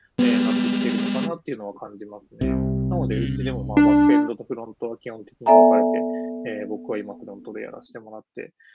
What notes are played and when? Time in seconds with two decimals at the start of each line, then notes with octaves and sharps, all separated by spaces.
0.19 G3 G#3 B3
2.41 C2 C3
3.77 D4
5.46 B3 A4 D5 E5 G#5 A#5